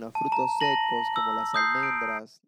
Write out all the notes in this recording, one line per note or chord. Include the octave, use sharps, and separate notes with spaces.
A5
A#5
A5 A#6 F#7
E6
D#6 G6 C7
D7